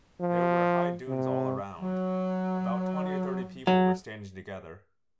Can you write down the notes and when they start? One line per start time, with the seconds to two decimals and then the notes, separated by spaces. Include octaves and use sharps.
0.21 F3
1.08 C3
1.80 F#3
3.67 F#3